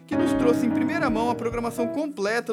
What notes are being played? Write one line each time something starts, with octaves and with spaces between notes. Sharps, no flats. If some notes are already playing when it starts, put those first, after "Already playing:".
G#2 C#4
D#4
C#4
D#3 C#4
G#2
D#3
A#2
E4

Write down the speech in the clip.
que nos trouxe em primeira mão a programação completa